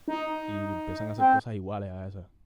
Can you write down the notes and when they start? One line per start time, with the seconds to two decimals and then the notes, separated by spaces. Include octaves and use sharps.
0.08 D#4
1.20 C4